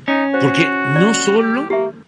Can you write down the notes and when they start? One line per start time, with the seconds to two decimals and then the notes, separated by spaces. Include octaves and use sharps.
0.08 C#4 D#4
0.34 F#4 C5
0.96 D5
1.38 G4
1.70 A#3 G4 E5